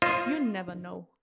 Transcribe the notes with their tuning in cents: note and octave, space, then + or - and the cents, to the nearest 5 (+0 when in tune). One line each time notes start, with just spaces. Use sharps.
F4 -10 C5 +35 D#5 +0